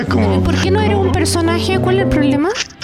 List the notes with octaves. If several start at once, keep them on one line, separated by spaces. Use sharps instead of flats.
F#2
F#3
F#2
A3
G4
A3
B2
C4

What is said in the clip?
Es como. ¿Por qué no eres como- un personaje? ¿Cuál es el problema?